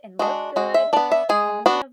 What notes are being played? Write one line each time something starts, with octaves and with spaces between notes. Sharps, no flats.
G#3 D4 F#4
G#3 F#4
E5
B3 D4 D5
E5
G#3 G#4
B3 D4 F#4